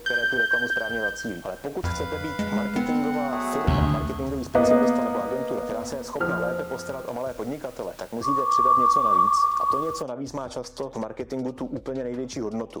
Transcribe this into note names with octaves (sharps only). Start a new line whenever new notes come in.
G6
F2 B4 F5
G#3
B3 C4 F#5
F#3 A3 G#4
D2 C3
A#3 B3 D#5
F3 F6
C#6 D6